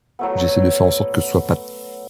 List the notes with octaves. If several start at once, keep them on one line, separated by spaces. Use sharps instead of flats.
F#3 A3 B3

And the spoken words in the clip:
j'essaie de faire en sorte que ce soit pas